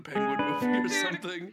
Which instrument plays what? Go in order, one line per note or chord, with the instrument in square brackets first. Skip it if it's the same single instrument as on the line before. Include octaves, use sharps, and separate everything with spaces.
[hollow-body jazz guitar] G#3 [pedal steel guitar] G#4
[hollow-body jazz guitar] D4 [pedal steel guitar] B4
[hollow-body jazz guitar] B3 [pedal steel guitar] D4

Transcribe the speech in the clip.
Penguin movie or something.